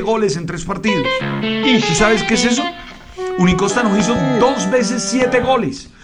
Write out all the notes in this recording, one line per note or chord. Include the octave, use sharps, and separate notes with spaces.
B4
C5
C#2
A3
A4
G#4
F4
G4
B3
F4
F#4
B3 D4 D#5 E5 G#5
G3
A2 C#3 F3 G3 C4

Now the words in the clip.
goles en tres partidos. ¿Y tú sabes qué es eso? Unicosta nos hizo dos veces siete goles.